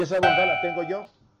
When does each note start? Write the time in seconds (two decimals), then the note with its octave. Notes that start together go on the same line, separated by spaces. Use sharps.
0.23 E5 F#5 G5